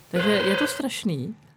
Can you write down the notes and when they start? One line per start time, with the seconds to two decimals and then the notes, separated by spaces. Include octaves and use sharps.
0.16 B4 C5